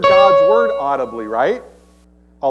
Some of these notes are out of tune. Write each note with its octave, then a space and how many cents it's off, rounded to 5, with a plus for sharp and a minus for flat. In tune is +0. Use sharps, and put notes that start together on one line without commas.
C#5 +5